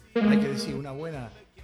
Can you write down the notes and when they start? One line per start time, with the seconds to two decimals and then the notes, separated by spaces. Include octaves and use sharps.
0.16 A#3
0.21 G#3